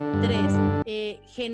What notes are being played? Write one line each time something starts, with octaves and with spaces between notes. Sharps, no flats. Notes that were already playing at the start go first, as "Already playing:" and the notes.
Already playing: D3
G2
G2 D4
D3